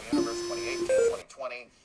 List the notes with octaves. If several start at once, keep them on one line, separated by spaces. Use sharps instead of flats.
D4
F4
C5
A#4